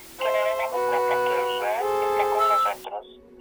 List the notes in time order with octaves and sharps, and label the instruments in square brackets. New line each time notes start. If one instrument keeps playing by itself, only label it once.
[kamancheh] C5 E5
[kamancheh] F#4 [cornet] B4
[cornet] G#4 [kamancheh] A4 C5
[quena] E6